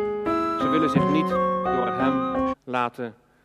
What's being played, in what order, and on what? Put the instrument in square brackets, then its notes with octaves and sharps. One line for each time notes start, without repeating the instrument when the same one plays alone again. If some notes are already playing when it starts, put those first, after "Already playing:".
Already playing: [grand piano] G#3 G#4
[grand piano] E4 [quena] E6
[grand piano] C4 [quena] D#6
[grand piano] F#3 [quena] C6
[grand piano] C5 [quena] D#6
[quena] C#6
[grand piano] F#4 [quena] D#6
[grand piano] C4
[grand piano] C4 [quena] C#6